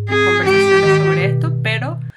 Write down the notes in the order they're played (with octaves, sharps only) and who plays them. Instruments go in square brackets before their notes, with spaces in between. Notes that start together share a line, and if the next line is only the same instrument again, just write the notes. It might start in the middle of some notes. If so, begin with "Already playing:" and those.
Already playing: [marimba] G#2
[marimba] C4 [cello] G#4
[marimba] G#3 [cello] G4
[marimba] D#3
B2